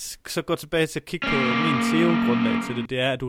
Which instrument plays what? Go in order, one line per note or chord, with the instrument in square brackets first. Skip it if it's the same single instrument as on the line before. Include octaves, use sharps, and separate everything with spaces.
[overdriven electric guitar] A#3 C#4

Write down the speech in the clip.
så gå tilbage til at kigge på min SEO-grundlag til det, det er, at du